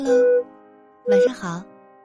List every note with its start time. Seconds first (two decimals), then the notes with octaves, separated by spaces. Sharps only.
0.06 B4
1.06 B4